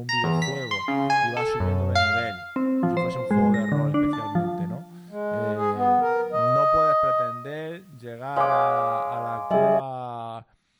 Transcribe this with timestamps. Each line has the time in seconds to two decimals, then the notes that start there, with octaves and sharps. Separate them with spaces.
0.09 A#5
0.24 E2
0.42 B6
0.71 C6
0.88 C#3
1.10 G#5
1.37 A4
1.60 F#2
1.95 F5
2.56 C4
2.83 F3
2.97 C5
3.31 G#3
3.54 A#6
3.72 D3
3.94 D4
4.13 A5
4.35 F3
5.10 G#3
5.55 G#4
5.75 B3
6.00 A#4
6.33 D#5
8.36 G#3 C#5 F5 G#5 D6
9.50 G3 G#4 D#5 E5 G#5